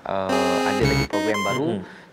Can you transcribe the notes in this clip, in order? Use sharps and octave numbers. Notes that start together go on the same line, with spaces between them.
C4 G#4
C2 C#3 C#7
D#4
C6